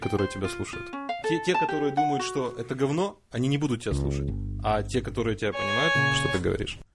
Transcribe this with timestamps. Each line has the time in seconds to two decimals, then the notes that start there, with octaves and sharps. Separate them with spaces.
0.02 G5
0.18 C5
0.44 F4
0.73 F4
0.93 C#4
1.09 F5
1.24 A4
1.54 A5
1.69 G4
1.97 F#5
2.19 F#4
3.91 C#2
4.28 G1
5.54 C#5 G#5
5.95 A#2 C#3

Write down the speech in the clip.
которые тебя слушают. Те, те, которые думают, что это говно, они не будут тебя слушать. А те, которые тебя понимают, что ты говоришь,